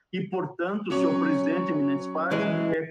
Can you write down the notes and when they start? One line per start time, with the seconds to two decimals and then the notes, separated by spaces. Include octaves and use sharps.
0.90 F#3 C#4 C#5
2.32 E3 G#3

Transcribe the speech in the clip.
e, portanto, senhor presidente eminentes pares, é